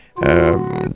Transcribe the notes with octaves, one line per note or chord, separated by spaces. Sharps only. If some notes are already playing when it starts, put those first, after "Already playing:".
F4 F#4